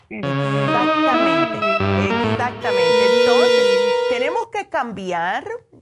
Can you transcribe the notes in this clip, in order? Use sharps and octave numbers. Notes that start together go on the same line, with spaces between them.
C#3
D#4
E4
E5
G2
A#3
A2
A#4 B4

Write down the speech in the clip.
Este, exactamente, exactamente. Entonces, tenemos que cambiar